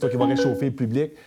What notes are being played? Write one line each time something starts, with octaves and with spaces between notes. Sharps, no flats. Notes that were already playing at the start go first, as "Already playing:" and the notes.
B4
C#4
B4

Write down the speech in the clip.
toi qui vas réchauffer le public.